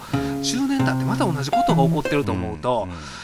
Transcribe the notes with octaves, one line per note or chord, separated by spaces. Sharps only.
C#3
C3
F5
E3
C5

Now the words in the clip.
うん。10年経ってまた同じことが起こってると思うと、うん。